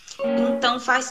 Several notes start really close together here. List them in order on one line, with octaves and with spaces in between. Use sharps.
C#5 A#3 C#4